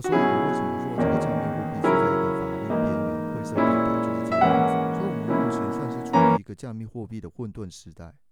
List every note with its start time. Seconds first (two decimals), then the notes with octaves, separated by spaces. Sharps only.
0.04 F#4
0.12 B2 F#3 C#4 E4 G#4
0.98 E2 D#3 A#3 C#4
1.84 C#3 F#3 C#4 E4 A#4
2.70 G#2 E3 A#3 D#4
3.55 A#2 G#3 C#4 E4
4.32 E5
4.41 G#2 E3 A#3 C#4 F#5
5.28 B2 A#3 C#4 E4
6.13 E3 A#3 C#4 A#5